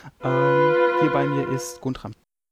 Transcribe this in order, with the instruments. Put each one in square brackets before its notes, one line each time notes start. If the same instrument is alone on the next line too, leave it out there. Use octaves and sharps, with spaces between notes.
[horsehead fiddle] F4 B4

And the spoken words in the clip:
Ähm, hier bei mir ist Guntram.